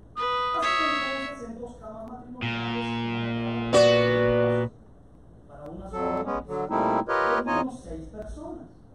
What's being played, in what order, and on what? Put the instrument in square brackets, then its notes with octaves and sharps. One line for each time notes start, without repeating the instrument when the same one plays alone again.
[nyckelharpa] B4 [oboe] D#6
[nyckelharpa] C#5 E5
[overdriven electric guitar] A#2
[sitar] B3 F#4 [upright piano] D5
[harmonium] F2 F#3 A4
G#3 B3 C#4
D3 F#3
A#2 G3 A3 C4 D#4 E4
F4 G4 A#4 B4 C#5 D#5
E2 D#4 F4 C#5 D#5 G#5